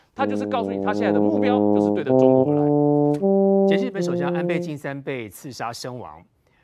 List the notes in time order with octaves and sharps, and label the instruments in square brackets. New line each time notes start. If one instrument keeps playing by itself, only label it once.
[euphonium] G#2
G2
G#2
G#2
C3
D3
G3
F3